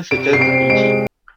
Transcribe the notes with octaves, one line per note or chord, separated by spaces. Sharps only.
C3 D7
C7
C4 D7
G#3 D7